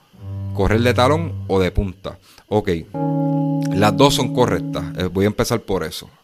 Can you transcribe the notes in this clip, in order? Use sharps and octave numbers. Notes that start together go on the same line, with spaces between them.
G2
D#3 C#4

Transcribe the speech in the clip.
correr de talón o de punta. Ok, las dos son correctas. Eh, voy a empezar por eso.